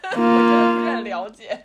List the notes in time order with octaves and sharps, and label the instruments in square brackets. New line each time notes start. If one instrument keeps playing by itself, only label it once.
[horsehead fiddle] A#3 F4